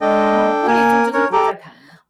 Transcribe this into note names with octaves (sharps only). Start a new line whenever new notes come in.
G#3 D4 A4 D#5 G5
A#3 A#4 G#5
C#4 D4 A#4 C#5
G4 A4 G5 A#5